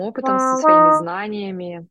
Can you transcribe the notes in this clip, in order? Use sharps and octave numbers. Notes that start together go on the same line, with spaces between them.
C4
D#4